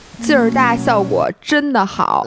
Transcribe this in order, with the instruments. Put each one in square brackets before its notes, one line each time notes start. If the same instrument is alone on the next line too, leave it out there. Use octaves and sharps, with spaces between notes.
[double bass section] B2 F#3 A3 C#4 [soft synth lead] A#3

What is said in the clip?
劲儿大，效果真的好。